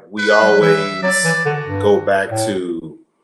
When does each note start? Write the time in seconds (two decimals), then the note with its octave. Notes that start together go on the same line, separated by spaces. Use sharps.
0.18 B4
0.43 G3
0.51 F#3
0.61 E3 E5
1.03 F#3 D5
1.25 E3
1.45 D3 F#4
1.67 G2
2.31 A2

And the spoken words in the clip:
we always go back to